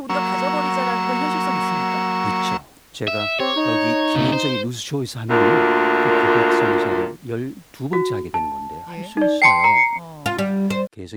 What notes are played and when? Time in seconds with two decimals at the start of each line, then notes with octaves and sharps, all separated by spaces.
0.10 F#3 A#3 C#6 E6
3.08 E5
3.40 C4 G4 C#5
3.56 D#4
4.16 C#3 A3
4.33 C5
5.31 D2 A#2
7.93 F#4
8.34 A5
9.17 D#4 D5
9.42 G5 A5 C6 C7 C#7
9.64 A#5
10.26 F4
10.38 G3
10.70 C5